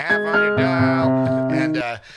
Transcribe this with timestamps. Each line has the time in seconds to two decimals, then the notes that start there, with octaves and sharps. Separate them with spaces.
0.10 G#3 G#6
0.34 G#3 F6
0.56 C3
0.79 C3
1.02 C3
1.26 C3
1.49 D#3